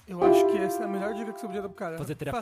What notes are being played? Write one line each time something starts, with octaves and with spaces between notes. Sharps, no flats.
E4 F4 G4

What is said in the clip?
Eu acho que essa é a melhor dica que você podia dar pro cara. Fazer terapia.